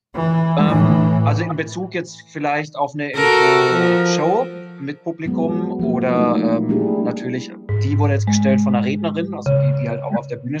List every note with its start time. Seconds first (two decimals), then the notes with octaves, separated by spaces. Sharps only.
0.14 E3
0.67 A2 E3
3.15 F#4 A4 A#4
3.72 F3
5.26 F#3 G#3 B3
5.79 F3 F#3 A#3
6.15 G3 A3 A#3 D#4 E4
6.69 G3 A3 D4 E4 G4 G#4
7.69 G#2
8.27 G#3
9.46 C#3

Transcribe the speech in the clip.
Mhm. Ähm, also in Bezug jetzt vielleicht auf eine Impro-Show mit Publikum oder ähm, natürlich, die wurde jetzt gestellt von einer Rednerin, also die, die halt auch auf der Bühne